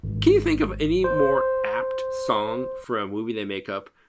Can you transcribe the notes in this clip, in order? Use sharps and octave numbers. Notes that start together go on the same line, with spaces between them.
G#1
C5